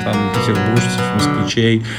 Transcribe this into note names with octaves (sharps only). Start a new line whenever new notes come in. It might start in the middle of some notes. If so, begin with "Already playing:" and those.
Already playing: F#3
A#3
B2
F#3
F#3
B2
D3